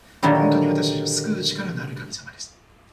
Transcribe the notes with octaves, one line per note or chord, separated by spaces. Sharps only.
A#2 D3 D#3 F#3 G3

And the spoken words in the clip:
本当に私たちを救う力のある神様です。